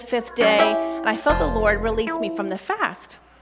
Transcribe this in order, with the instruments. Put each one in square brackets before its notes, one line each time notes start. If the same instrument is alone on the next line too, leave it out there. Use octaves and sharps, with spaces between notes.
[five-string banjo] F#3 D5 [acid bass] C#4
[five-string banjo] C#4 G4 E5 [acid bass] E4
[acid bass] F1 [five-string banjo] F3 F4
[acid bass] E4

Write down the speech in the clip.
fifth day. And I felt the Lord release me from the fast.